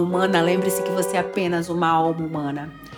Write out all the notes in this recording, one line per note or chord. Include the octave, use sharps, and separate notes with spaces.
F#3 G4 B4 C#5